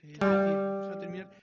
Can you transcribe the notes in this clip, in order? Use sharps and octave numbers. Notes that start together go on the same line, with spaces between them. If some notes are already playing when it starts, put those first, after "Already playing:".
G3